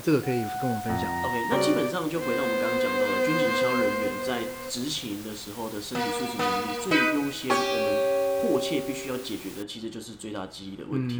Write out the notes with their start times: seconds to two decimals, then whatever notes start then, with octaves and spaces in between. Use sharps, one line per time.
0.23 F#5
0.89 F2 A#5
1.52 C#3 G3 C4 F#4 D5
2.16 B3 C5
5.95 A#3
6.39 A#3
6.91 D#4 B4
7.50 C#4 G4 C#5